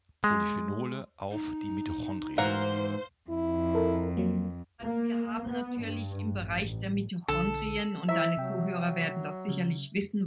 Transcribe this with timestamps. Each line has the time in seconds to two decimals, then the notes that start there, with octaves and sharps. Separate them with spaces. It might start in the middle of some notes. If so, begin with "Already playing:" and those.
0.24 G#3
1.31 D#4
2.38 G#2 E3 F#4 A#4 C5 F5 F#5
3.30 F2 E4
3.75 A4 A#4
4.17 F#3 A#3
4.82 A#3
5.48 B3
5.81 G2
6.31 A1
7.28 B1 D3 A4
8.08 E4 C5 E5 A#5 C#6
8.37 C3 F#3 G5
9.49 C#3